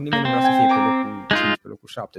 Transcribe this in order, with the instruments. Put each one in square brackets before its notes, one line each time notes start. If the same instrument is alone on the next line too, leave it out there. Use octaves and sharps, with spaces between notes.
[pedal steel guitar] A#3
C4
[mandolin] G5 G#5
A#4 G#5 D6
[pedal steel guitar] G#3 D#4 F4